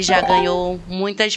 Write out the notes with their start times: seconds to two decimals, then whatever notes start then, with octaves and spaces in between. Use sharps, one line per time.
0.08 F#4
0.15 C#5
0.23 G5
0.30 A#5
0.37 G4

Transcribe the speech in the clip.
já ganhou muitas